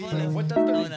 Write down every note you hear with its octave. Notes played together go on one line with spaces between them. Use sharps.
D#3
A3 D#4 F#4 E5